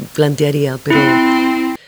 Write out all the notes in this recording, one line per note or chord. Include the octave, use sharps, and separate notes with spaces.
C4 E4